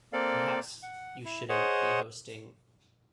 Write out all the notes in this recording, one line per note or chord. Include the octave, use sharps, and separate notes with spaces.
A#3 C4 A4 D5 F5
F#5
E4
G#4 C5 C#5 D#5 F#5